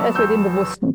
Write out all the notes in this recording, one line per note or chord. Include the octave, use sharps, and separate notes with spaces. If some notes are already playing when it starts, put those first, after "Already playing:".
Already playing: F#3 B3 A5 C#6 E6
E2 E6 G6